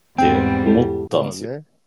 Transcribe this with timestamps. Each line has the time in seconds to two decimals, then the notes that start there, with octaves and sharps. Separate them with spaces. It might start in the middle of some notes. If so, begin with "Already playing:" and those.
0.18 E2 G#2 G3 C4 G5
0.66 E4 G4 A4